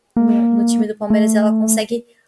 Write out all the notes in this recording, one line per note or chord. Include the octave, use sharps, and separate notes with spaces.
A#3
A3